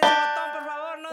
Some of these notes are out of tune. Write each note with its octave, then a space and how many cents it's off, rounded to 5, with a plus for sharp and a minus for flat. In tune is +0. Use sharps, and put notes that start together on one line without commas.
D4 +15 G4 +0